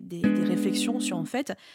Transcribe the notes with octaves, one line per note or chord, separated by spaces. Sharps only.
G#3 B3 D4